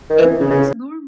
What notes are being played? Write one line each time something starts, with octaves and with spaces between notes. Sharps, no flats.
D#3
E3
C#3
C#3